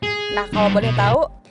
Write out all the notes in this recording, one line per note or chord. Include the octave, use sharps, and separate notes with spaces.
G#4
G3 D#4
B2
B1 A3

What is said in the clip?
Nah, kalau boleh tahu,